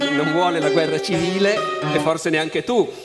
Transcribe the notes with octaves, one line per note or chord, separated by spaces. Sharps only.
C#4
G4
F#3
D#5
D3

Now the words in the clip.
non vuole la guerra civile e forse neanche tu,